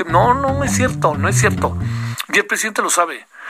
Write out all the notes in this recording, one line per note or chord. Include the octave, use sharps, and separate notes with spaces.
B1
E2
F1
G2
D3
G2
B2
F#2
F2
A#2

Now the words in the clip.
No, no es cierto, no es cierto. Y el presidente lo sabe.